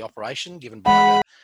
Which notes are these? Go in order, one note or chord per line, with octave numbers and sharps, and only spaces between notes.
E3 G#3 F#5 B5